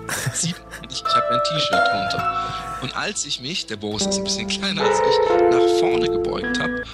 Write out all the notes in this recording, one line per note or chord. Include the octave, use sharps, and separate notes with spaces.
D5 E5 E6
F5
F#4 E6
G3
G#4 A4 B4 C5 A5 A#5
F4 A4
B3 G#6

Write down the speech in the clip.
Sieht nicht, ich habe ein T-Shirt drunter. Und als ich mich, der Boris ist ein bisschen kleiner als ich, nach vorne gebeugt habe,